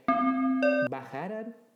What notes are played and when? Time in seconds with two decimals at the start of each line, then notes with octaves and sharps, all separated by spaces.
0.08 C4
0.63 D5